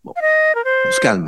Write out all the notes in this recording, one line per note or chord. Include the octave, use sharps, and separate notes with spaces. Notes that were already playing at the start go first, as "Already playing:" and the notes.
F5
D#5
A#4
C5